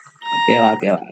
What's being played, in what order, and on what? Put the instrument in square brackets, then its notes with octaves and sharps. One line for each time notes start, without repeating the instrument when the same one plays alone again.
[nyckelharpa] A#5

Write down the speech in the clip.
Oke lah, oke lah.